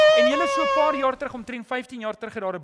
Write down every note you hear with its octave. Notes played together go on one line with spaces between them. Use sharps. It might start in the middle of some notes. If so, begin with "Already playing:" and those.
Already playing: D#5
C#5